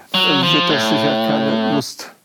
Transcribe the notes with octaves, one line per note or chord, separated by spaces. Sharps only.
F#3
F3
A2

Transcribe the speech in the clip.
äh, wird das sicher keine Lust